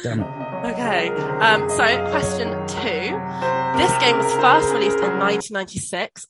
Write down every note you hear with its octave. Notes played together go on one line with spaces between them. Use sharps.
C3 D#5
D#5
F#3 C#5
C#2 G#4
A#4
C3
C5
F#2 G#4
D#5
F#2
F5
F#3 C#5
D#3
F#3
C3
C3 C5
C3 A#4
C#3 A#4
A#4
C#3 C5
G#4
C#3 G#4
A#4
F#3 G#4
A#4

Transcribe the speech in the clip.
damn it. Okay. Um, so, question two. This game was first released in 1996